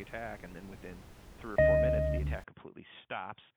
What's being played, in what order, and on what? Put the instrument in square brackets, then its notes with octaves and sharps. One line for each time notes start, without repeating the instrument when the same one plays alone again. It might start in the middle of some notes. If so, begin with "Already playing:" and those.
[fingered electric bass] C#2 D3 C4 [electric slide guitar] D#5